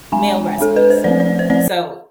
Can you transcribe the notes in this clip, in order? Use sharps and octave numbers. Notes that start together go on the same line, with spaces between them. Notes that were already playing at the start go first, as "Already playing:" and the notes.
G#3 D4 G#5
G#3 D4 A4
B4
C5
F3 A3 C4 D5
D5
C5
F3 A3 C4 D5